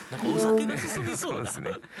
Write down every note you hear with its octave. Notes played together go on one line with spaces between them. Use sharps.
A3
E4
A3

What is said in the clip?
なんかお酒が進み そうですね。